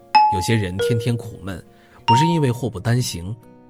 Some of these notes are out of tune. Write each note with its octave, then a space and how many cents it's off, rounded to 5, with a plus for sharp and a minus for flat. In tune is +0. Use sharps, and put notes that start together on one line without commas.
G#5 +45
A#4 +30
A#5 -10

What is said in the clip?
有些人天天苦闷，不是因为祸不单行。